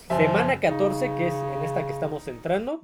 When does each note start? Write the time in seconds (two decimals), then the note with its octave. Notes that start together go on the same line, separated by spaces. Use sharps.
0.10 F#1 F3 E5 G#5
0.69 C#3 D#4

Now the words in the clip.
Semana 14, que es en esta que estamos entrando.